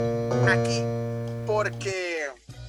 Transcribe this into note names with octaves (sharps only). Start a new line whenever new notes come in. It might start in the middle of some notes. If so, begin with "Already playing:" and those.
Already playing: A#2
B2
A#2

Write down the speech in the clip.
aquí porque